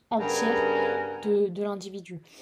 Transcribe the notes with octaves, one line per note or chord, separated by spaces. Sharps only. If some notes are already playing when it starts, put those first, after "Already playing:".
G2 C#3 B3 A#4 F#5 G#5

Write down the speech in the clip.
entière de, l'individu.